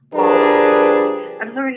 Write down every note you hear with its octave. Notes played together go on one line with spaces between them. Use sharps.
F3 G3 D4 G#4 A#4 B4